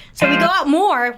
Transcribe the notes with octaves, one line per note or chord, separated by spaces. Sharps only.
F3 G#3 F4 C5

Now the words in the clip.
So we go out more.